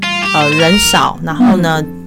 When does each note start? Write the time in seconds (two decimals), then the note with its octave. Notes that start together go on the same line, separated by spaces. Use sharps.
0.04 F4
0.22 G4
0.42 C5
0.53 C5
0.60 A#4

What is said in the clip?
呃，人少，然后呢，